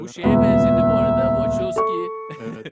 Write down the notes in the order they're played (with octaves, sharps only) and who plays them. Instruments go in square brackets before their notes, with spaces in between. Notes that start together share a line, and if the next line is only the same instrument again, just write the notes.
[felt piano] D#1 C#2 B3 [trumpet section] E5
[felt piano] A4 C#6